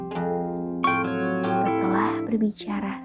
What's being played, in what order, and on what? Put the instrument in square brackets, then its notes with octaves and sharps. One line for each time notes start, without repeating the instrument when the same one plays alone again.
[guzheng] F2 G#3
[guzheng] A2 F4 [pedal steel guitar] G5 C#6
[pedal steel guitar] F#3 C#5
[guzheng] A2 F4 G4
[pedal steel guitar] E4 A4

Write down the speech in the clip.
Setelah berbicara